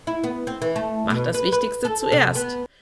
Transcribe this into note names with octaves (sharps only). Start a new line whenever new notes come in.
E4
B3
C4
E3
A3
B2
B4
B4
A4
C3
B3